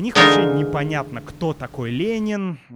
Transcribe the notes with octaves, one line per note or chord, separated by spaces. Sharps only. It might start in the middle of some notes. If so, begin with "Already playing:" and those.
D3 E3 G#3 D#4 F4 A#4